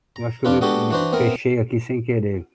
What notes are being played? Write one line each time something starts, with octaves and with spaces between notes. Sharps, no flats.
A#5
F2 D4 F4 B4
G#3 B3 D4 F#4 G4 A4
E3 D4 F#4 B4 C5
B3 C4 E4 A#4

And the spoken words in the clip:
eu acho que eu me, me, fechei aqui sem querer.